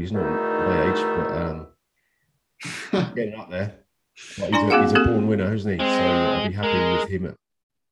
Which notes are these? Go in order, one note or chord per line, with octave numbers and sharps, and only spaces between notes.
E2 B2 D#3 A3 D#4 E5
D4 E4 D5 G#5 C6
A#3 C4 F#4 G#4 F5 F#5
A#3 C4 G4 A4
G#3 C4
G#3 A#4